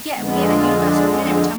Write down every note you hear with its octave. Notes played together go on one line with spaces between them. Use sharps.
F2 D3 G#3 B3
F4
D4
C4